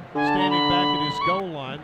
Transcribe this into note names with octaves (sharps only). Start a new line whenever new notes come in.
D3 G#5
A5
A#5
B5
C#6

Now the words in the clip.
standing back at his goal line.